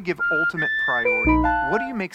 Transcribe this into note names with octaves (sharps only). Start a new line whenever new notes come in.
F6
A6
B4 D7
A#1 D#4 B5
F5 A5 F#6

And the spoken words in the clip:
give ultimate priority? What do you make